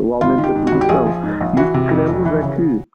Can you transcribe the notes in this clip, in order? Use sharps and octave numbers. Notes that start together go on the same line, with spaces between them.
G#1 F4
D#3
G4
G#2
G#1 F#4
G4
A#1 G#4
F3
G#2
A#1
E3 F#4
C3
F2
F1
E3
C#3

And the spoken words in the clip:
o aumento da produção. E o que queremos é que